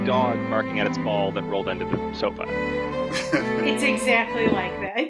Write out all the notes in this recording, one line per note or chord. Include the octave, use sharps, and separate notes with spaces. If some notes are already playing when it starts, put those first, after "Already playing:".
Already playing: A2 G3 B3
C4
G2 E3 B3
A4
D2 C3 F#3 A3
D2 D3 F#3 B3 B4
C5
B2 A3 A4
C5
E2 D3 A3 B4